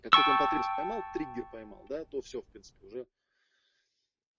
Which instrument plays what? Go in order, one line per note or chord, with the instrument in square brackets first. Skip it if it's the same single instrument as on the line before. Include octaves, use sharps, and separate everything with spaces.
[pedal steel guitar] G5 A5 C#6 E6